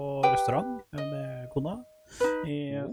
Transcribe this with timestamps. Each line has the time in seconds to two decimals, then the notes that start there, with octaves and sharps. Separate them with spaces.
0.23 G4 B4 G5
0.98 D#5
2.20 D#4 B4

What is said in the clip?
restaurant med kona i Oh.